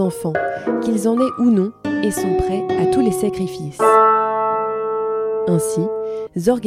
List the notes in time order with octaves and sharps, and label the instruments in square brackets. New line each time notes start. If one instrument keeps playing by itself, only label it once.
[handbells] A#4
G4 C#5 D#5 F5 F#6 G#6
A#3 E4 G4 A#4 B4
D6 D#6
[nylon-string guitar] D4
F#4
F#4
[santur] A3 A4 E5 A5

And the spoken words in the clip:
enfants, qu'ils en aient ou non, et sont prêts à tous les sacrifices. Ainsi, Zorg